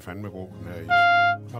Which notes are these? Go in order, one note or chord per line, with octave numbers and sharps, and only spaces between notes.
F5